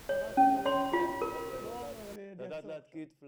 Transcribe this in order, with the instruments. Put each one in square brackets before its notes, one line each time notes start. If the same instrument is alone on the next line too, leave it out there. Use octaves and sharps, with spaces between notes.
[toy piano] C#5
C#4
C#5 C6
F4
A#4